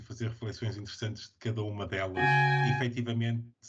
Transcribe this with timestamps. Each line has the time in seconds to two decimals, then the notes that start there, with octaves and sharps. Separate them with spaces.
2.17 C#3 F#4 G5 G#5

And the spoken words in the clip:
fazer reflexões interessantes de cada uma delas. Efetivamente,